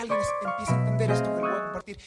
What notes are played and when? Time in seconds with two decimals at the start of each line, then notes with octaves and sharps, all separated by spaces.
0.09 C5 D5 B5 C#6 G#6 A6
0.28 D6
0.45 F5 C#6
0.66 B2 F#3 E5 B5 D7
1.07 A3 C4 G#4 C5 D#5 F5
1.43 C#6 D#6 E6 F#6 G#6 A6